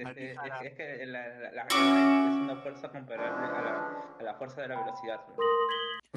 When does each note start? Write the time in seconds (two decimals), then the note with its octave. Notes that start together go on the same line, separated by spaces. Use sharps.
1.70 C#4 F#4 E5 D6
3.16 D3 E3 F3 G#3 C#4 D4
4.73 G5 B5
5.38 A#4 C6 D#6 A#6 F#7
5.69 G#6 B6 F#7 G7